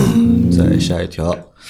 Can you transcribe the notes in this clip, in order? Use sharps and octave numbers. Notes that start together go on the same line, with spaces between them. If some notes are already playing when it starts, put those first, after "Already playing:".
A#3
F2
F2
D#3